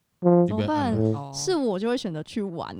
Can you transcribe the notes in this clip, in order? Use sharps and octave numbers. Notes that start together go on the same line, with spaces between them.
F3
A2